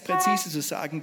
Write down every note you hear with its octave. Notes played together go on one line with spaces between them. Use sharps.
F#4
F#4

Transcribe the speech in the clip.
präzise zu sagen,